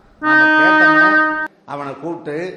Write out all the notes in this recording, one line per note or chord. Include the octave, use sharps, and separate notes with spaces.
D#4